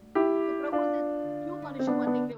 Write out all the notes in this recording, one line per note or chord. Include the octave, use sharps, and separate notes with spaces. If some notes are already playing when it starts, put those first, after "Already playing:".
E4 G4
D4 F4
C4
B3 D4
B3 D4